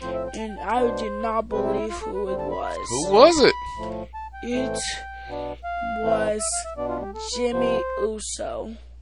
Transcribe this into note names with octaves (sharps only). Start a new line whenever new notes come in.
A2 F3 C4 C5
E5
G5
A5
G5
A5
B2 B3 D4 C5
C3 G3 C4 B4
E4
E4
F4
A4
B4
D3 G3 C4 C5
A5
B5
B5
C6
B5
D3 G3 D4 A5
B5
C6
B5
A2 F3 A3
A5
G5
A2 E3 A3 C4 G5
B2 B3 D4
F5
A2 E3 A3 C4
E5
F5
E5
B2 B3 D4 D5
F4
G4
A4
B4
C3 F3 B3 C5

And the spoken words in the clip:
and I did not believe who it was. Who was it? It was Jimmy Uso.